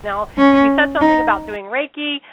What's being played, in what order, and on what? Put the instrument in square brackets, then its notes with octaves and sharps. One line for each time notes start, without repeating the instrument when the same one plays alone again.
[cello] C#4
D#4